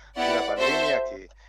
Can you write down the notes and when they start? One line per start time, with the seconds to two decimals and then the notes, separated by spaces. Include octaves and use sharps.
0.17 B3 E4 G4 D5 F#5
0.57 C4 F#4 A4 C5 E5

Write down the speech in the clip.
de una pandemia que